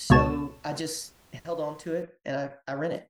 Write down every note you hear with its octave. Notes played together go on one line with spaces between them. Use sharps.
C#2 B2 C#5 A5 E7